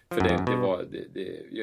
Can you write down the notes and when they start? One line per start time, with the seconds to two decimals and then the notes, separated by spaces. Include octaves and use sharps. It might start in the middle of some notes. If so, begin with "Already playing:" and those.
0.11 F3
0.20 F#2
0.29 F2
0.38 F#2
0.47 B2